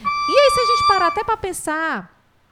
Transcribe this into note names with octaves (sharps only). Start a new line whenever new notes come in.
D6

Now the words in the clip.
E aí, se a gente parar até para pensar,